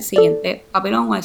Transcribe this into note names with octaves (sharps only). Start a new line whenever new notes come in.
A4 D5